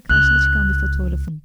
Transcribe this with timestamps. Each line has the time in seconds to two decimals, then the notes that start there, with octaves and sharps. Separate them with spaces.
0.09 C#2 F#6